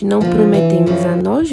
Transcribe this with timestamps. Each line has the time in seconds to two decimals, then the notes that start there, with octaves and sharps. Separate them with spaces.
0.21 D#2 D3 F3
0.54 E3
0.86 F#2 C#3 E3 F3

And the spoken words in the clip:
não prometemos a nós